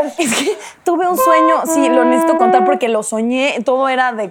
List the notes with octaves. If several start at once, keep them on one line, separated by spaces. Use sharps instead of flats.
C5
E4
F#4